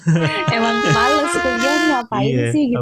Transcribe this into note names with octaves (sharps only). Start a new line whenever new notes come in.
D#4
G#4
F4
F4